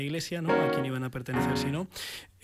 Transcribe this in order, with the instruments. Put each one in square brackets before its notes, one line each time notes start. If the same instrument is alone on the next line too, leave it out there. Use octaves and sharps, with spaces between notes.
[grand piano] D#3 A#3 C#4 F#4 A#4
E2 C#3 F#3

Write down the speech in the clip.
iglesia, ¿no? a quién iban a pertenecer si no,